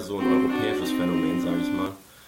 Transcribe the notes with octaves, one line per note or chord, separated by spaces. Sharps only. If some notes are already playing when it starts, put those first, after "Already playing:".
C4 F#4
D4 F#4
C4 D#4
D#4
D4